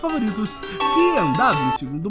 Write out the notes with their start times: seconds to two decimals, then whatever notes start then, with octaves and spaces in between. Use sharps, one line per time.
0.09 G4
0.27 C#4
0.45 C#4
0.63 G4
0.80 C#4 A5 C#6
0.99 A4
1.17 C#4
1.34 C#4
1.53 A4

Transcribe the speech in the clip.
favoritos que andava em segundo